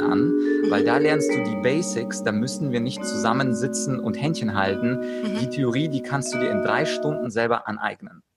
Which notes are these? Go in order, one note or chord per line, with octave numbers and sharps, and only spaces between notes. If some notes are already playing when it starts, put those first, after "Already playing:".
Already playing: B3 D4 F#4 G#4
A4
A#4
C#5
G3 A#3 D#4
A3 C4 D#4 F#4 D5
B3 D#4 F#4 D#5
E5
A#3 D#4 F#4 D#5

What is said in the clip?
an, mhm. weil da lernst du die Basics, da müssen wir nicht zusammensitzen und Händchen halten. Mhm. Die Theorie, die kannst du dir in drei Stunden selber aneignen.